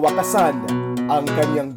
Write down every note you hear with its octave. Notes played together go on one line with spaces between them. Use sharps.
B2 F#3
B2
B2
B2
B2 E3 G#3
F#3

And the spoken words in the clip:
wakasan ang kanyang